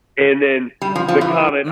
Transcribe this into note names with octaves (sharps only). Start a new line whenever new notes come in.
G3
F3
F3
E3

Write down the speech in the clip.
and then the comment Mhm.